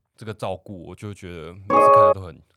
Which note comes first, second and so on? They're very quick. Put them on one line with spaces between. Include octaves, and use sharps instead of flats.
C#5 G#4 D#5